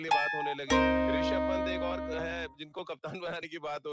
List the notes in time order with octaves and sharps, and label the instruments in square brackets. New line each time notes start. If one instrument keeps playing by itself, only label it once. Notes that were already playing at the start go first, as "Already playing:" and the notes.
[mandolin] G#5 A5
[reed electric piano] C#2 C4 [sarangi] D#4 [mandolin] A#4 C5